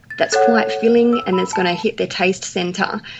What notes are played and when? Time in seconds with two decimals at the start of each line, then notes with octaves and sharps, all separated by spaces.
0.10 A6
0.21 G#6
0.32 A4 C#5 F#5 F#6
1.13 E6
1.33 B5
1.53 A5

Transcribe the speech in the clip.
that's quite filling and it's going to hit their taste center.